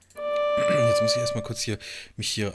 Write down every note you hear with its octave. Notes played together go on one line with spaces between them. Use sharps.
D5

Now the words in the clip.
Jetzt muss ich erstmal kurz hier mich hier.